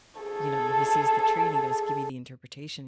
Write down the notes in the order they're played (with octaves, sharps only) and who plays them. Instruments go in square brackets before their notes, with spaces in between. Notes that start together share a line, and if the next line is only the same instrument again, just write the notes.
[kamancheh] G#4 A4